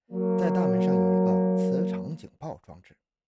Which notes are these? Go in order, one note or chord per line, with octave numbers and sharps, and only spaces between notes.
F#3 A#3